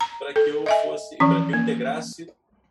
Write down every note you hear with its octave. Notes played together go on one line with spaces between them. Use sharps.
A#5
A4
D#5 E5 G#5
E3 F3 C#4
A#3